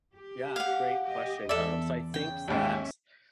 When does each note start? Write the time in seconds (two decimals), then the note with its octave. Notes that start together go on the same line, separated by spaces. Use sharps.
0.15 G4
0.56 F5 F#5
1.04 G4 D#5
1.49 E2 A4 D5 E5
2.14 C#3 G5
2.48 D#2 G#2 C#4 E5